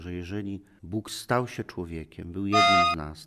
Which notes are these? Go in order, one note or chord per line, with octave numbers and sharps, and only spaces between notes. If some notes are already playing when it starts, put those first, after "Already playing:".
F5 D#6